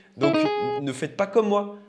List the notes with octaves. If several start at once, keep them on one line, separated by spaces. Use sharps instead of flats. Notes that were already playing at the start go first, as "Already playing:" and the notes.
E4
D#4
G#4